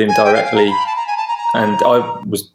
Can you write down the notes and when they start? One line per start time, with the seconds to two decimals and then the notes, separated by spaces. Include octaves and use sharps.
0.08 G#5
0.24 G5
0.34 F5
0.45 F5
0.55 A#5
0.67 A#5
0.70 B5
0.86 A5
0.96 A#5
1.07 G#5
1.17 A5
1.28 A#5
1.38 A#5